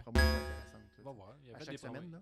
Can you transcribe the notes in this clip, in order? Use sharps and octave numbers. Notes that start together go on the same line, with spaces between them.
D2 G#6